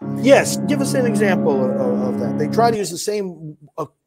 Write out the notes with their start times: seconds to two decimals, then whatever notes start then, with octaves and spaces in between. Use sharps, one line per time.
0.01 G#2 C#3
0.17 C#3
0.23 G2
0.35 C#4
0.46 G#2
0.51 C#3
0.68 G2 C#3
0.85 C#3
1.01 G2 G#3
1.19 G#3
1.34 A#2 C#4
1.50 C3 G#3
1.57 A#2
1.68 C#4
1.79 G2
1.85 G#3
2.02 G#2 G#3
2.19 C#3
2.35 C#3
2.51 C#3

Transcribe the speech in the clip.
Yes, give us an example of, of, that. They try to use the same uh,